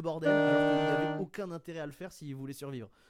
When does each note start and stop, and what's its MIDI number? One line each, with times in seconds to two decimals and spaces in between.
0.25 1.21 51
0.25 1.21 62